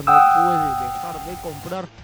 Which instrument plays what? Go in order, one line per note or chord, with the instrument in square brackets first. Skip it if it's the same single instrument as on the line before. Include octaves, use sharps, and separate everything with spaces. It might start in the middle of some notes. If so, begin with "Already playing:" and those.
[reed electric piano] F#5 G5 D#6 E6